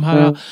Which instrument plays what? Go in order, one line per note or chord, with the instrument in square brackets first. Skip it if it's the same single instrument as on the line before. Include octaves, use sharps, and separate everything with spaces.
[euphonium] D3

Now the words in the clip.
De här